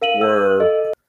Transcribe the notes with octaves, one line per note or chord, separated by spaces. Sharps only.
A#4 F5 D#7 F#7
E6
A4 D#5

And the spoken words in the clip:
were